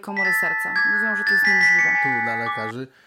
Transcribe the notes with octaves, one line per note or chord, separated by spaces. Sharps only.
A5
B6
E6 A6
A5
A5
D6 G#6
F#6
D6
F#6 A6
G#5 B6
F#6 B6
D6 C#7
G#5
F#6
G#5
D6